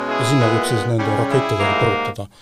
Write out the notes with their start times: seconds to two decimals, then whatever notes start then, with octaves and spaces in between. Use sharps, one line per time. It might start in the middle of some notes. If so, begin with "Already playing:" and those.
Already playing: B2 G#3 C#4
0.08 E4 G#4
0.39 A#2 G#3 B3
0.99 C#3 G3 C#4
1.29 E4 G#4
1.60 G#2 D#3 G3 A#3